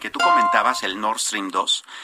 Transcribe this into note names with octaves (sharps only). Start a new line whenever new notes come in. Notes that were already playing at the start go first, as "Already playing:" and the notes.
F5 C6